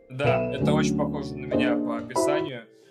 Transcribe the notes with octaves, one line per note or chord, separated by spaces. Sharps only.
B1 A4 B4 E5 D#7 E7
D2 D3 F#3 A3 C#4
A#3 D4 G#4 C5 D5 D#5
E4 F#4 C5 E5 B5